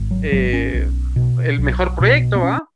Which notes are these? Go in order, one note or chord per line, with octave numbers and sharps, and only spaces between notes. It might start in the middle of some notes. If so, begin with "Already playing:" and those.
Already playing: G#1
F#3
G#1 F#3
C#4
B1
B2
B1
B2
B3
C#4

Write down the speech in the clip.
eh, el mejor proyecto, ¿va?